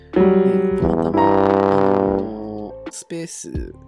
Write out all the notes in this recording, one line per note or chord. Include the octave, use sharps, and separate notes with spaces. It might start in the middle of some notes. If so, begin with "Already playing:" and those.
F#3 G3
E2
G2 E4 A#5